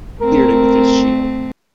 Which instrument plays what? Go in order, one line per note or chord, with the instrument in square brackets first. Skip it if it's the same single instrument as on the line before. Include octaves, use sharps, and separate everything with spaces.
[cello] A3 C4 [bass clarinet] A#4